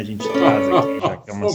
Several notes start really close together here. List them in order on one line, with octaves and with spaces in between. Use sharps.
B3 A4 D5 C#4